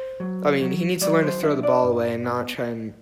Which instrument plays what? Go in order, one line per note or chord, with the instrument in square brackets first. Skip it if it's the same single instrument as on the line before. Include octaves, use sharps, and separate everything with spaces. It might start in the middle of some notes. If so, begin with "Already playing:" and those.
Already playing: [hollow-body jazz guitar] C5
F#3
F#3
F#3 D5
C5
D4 E5
D5
G2
B3